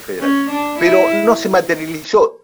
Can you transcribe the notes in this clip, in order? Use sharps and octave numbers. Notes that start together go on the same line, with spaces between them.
C#4
D4
E4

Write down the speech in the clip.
federal. Pero no se materializó